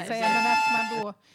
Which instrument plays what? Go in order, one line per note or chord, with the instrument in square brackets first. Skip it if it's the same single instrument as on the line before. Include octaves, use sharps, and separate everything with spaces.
[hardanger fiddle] F5 A5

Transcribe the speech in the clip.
att säga. Men att man då